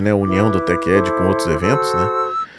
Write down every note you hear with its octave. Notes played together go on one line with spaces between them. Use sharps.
E4 B4 D6
E4 A4 C5
F#4 A4 C5 E6